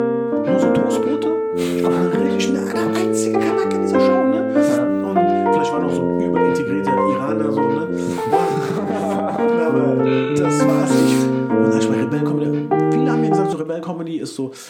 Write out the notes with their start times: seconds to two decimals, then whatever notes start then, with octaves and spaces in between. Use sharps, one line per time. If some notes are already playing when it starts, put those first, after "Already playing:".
Already playing: C3 A#3 A#4
0.32 A2 D4 D5
0.47 C4 C5
0.62 A#3 A#4
0.93 A4
1.23 A4
1.53 F2
1.84 A4
2.13 G2 A#3 A#4
2.74 A2 A4
3.35 G4
3.49 A4
3.64 G2
3.94 C4 C5
4.25 A2
4.55 D4 D5
4.85 G2
5.16 F4 F5
5.46 A#4 A#5
5.76 F2
6.36 A#4 A#5
6.66 G2
6.87 A#5
6.97 C5 C6
7.27 A2
7.57 A#4 A#5
7.87 F2
8.18 A4 A5
8.33 G4 G5
8.78 G2
9.38 A#3 A#4
9.69 C3
9.99 A4
10.30 D3
10.45 A4
10.60 C4 C5
10.90 C3 A#3 A#4
11.50 A2 A#3 A#4
12.10 D3
12.71 D#3 G4
13.31 G4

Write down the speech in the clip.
nur so Toastbrote. Ich eine bin der einzige Kanake in dieser Show, ne? Ja. Und vielleicht war noch so ein überintegrierter Iraner, so, ne? Und, aber das war's. Ich, und als ich bei Rebell Comedy, viele haben ja gesagt, so Rebell Comedy ist so,